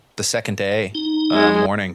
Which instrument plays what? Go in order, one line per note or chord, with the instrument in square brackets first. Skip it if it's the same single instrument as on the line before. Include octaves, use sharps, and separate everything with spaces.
[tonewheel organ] D#4
[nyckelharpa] G#3